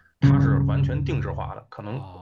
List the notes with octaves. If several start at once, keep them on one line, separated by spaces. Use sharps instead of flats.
D1 G1 C#3